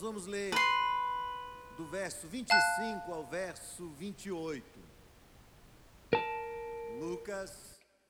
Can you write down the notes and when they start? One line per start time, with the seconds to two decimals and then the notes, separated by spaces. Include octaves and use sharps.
0.52 B4 C6
2.50 F5 A5 F#6
6.13 A#4 A5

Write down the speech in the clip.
vamos ler do verso 25 ao verso 28. Lucas,